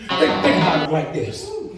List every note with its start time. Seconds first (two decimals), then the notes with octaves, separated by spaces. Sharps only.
0.11 C3 F#3
0.28 G2 B2
0.44 C3 E4
0.61 D3 B3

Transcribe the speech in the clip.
think, think about it like this.